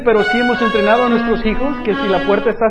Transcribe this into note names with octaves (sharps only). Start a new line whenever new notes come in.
F#5
C#5
A#3
B3
C#4